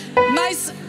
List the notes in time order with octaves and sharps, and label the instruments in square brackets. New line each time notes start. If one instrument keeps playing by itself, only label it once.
[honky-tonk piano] B4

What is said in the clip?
mas,